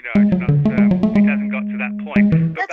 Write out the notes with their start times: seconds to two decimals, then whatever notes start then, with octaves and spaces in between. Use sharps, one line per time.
0.15 G#3
0.32 F#3
0.48 D3
0.65 A3
0.78 G#3
0.91 F#3
1.03 A3
1.15 G#3
2.16 G#3
2.32 E3